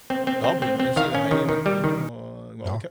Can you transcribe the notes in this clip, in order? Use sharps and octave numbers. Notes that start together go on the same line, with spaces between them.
C4
C4
C4
C4
C4
D#3 F5
C#4
D#3
D#3
G3
D#3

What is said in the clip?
Da begynner vi å si hei, velkommen, og hva, ja.